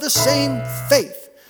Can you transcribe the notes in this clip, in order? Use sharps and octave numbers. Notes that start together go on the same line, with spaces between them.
B1 E5 B5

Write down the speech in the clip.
the same faith.